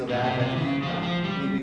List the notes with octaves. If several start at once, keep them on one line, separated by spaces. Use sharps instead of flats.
A#2
C3
C3
E3
C#3
F3
F3
G3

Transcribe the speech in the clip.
of Advent, uh, we, we